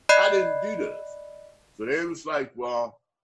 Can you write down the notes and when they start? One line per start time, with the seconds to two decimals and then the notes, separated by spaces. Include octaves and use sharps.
0.09 D5 D#5 B5 F#6 C7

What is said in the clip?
I didn't do this. So they was like, well,